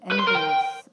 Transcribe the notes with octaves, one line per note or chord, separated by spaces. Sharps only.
B4
C6
A#4
G5